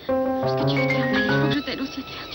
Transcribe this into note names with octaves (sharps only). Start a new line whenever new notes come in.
C4
C4
C3
C#3
C4 C#7
C4 C7
A#6
G#3 G#6
C#3 F#6